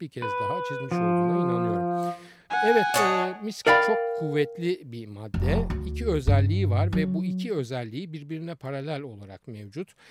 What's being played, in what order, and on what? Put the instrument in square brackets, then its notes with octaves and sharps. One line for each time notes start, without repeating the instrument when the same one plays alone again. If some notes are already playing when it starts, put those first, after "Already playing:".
[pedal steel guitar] B4
F3
[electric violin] F#5 G#5
[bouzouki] D4 C#5 D#5
[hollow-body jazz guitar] A#4 D5 F5 G5 B5
[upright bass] F1
D2
G2
F#3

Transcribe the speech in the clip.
bir kez daha çizmiş olduğuna inanıyorum. Evet e, misk çok kuvvetli bir madde. İki özelliği var ve bu iki özelliği birbirine paralel olarak mevcut.